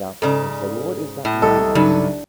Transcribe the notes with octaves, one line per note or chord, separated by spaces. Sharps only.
G#2 C#3 A4 D5
A2
C2 A4 D#5 D#6
G2 C#3 F#3 D#4